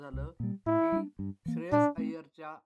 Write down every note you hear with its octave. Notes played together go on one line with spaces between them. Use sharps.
C2
A#2 G3
A2 E4
G3 D4
G2
E3 A#3
A#2 D4
A3 C4